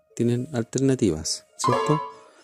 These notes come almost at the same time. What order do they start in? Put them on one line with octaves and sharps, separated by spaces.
C6 B5 D6 C#5 A4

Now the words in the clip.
tienen alternativas, ¿cierto?